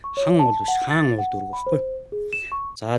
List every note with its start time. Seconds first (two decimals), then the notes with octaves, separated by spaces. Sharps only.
0.04 C#6
0.17 C#5
0.39 A5
0.68 F#5
0.91 A6
1.19 F#5
1.53 B5
1.67 C5
2.12 G#4
2.33 E7
2.52 C#6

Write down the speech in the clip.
хан уул биш хаан уул дүүрэг багхгүй. За